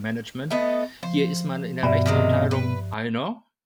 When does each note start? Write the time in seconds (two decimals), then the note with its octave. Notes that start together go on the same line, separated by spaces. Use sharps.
0.51 A3 B3 D#5
1.03 F3 C5
1.83 G2 B2 D5 E5
2.06 C3 D#3 G#3
2.51 B4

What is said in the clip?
Management. Hier ist man in der Rechtsabteilung einer,